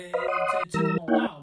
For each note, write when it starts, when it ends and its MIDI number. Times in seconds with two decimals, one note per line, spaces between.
0.14 0.27 71
0.14 0.27 72
0.14 0.27 75
0.14 0.27 77
0.14 0.27 83
0.28 0.63 73
0.28 0.63 75
0.28 0.63 78
0.28 0.63 84
0.28 0.63 87
0.74 0.98 52
0.74 0.98 55
0.74 0.98 70
0.74 0.98 82
0.74 0.98 88
1.08 1.26 58
1.08 1.26 63
1.08 1.26 64
1.08 1.26 73
1.08 1.26 78
1.08 1.26 79